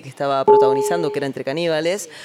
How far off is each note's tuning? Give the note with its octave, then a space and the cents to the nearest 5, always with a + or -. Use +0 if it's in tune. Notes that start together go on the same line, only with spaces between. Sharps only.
G#4 +0 A5 -20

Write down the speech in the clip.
que estaba protagonizando, que era Entre Caníbales.